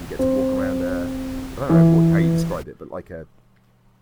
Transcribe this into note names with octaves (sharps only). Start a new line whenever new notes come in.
C4
E3